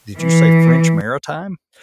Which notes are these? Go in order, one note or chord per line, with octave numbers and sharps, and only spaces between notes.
E3